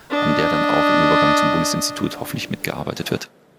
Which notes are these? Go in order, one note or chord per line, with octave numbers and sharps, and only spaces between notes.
D4 D#5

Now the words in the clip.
an der dann auch im Übergang zum Bundesinstitut hoffentlich mitgearbeitet wird.